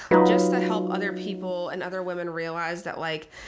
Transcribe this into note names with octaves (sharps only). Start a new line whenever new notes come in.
F#3 D#4 F4 B4